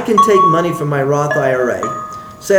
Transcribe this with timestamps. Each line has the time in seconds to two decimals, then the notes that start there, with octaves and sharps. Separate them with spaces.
0.18 C#6
1.31 D#5
1.83 D#6